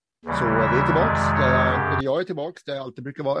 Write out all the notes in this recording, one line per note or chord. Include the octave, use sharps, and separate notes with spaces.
D#2 C#3 E3 G3
E5
F2 C3 D#3 G#3 D5
C#5
F#2 C#3 G4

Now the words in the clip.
Så vi är tillbaks, där jag, eller jag är tillbaks där jag alltid brukar vara